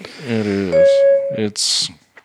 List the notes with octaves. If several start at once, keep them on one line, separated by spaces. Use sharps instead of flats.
C#5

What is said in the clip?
It is. It's